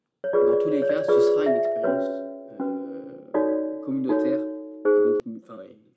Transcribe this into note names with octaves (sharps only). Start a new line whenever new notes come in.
C#5
F4 G#4 B4 D5
D5
C#5
C#5
D5
F4 G#4 B4 D5
D5
E5
E5
C#4 F#4 B4 C#5
C#4 F#4 B4
D#4 F#4 A4 C#5 D5
D#4 F#4 A4 C#5
D#4 G#4 C5